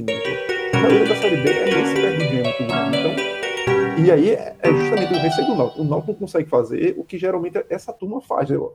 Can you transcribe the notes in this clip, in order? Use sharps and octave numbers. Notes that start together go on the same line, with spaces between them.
A#4 C#5
G4 B4
F#4 A#4
B2 G3 C#4 F#4 A#4
G4 B4
B4 D5
G4 B4
F#4 A#4
B4
D3 A#3 C#4 F#4 A#4
G4 B4
B4 D5
C#5 E5
D3 F#3 A#3 C#4 C#5 E5
B4 D5
G4 B4
F#4 A#4
A#4
B2 G3 C#4 G4
D3 F#3 B3 G4
G4
D5 F#5
E5 G5
F#5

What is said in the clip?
nível. A maioria da Série B é nesse pé de ganho muito grande. Então, e aí é justamente o receio do Náutico. O Náutico não consegue fazer o que geralmente essa turma faz.